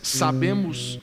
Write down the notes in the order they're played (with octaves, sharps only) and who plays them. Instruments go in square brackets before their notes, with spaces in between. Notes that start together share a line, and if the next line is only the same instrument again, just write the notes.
[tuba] C3
B2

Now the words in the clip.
sabemos